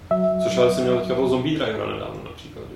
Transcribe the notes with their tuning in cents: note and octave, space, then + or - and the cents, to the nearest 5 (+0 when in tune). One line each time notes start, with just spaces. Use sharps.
F#3 +5 E5 -10